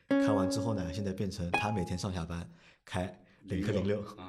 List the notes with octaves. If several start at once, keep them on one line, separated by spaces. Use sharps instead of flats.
C#4
G#5